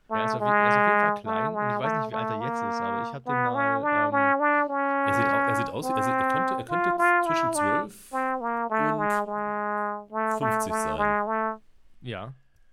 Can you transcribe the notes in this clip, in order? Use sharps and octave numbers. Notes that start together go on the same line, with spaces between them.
A3
G#3
A3
G#3
A3
A3
A#3
B3
C#4
D4
C#4
D4
C#4
C4
F4
F4
E4
D4
C4
A#3
A3
G#3
G#3
A3
A3
A3
G#3
A3